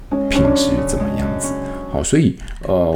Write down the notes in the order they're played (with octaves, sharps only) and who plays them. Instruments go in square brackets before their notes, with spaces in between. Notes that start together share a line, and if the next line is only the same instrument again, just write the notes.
[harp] G#3 [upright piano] C#4
[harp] F#2 [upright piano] C#4
[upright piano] D4
[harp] C#4
C#3
G#3
F#2
C#4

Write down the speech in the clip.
品质怎么样子。好，所以呃，